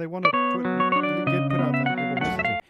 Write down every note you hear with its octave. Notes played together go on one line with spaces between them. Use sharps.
D5
B3 C#5
F#3
C#5
D4 C#5
D5
C#3 D#5
D#5
B3
E5
F#3 F#5
F5
F5
A3 F#5
E5
F5